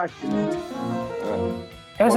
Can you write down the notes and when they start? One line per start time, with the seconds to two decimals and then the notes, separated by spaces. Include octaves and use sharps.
0.21 D#3 G#3 D#4 F#4
0.43 D#4
0.47 F4
0.70 C4
0.73 A#2 F3 A#3 C#4
0.91 C5
1.10 A#4
1.27 F#2 F3 A#3